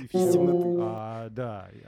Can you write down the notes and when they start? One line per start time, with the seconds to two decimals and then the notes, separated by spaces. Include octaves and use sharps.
0.14 F#3
0.25 F3